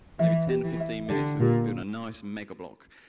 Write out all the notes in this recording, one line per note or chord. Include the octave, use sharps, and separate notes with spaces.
E3 E5
G4
E3
E5
D3 G4
A#2 G4